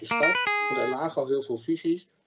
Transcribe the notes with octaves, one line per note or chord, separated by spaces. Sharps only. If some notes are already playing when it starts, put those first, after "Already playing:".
A#3
A#4
B4
G#4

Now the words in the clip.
de stad, want er lagen al heel veel visies.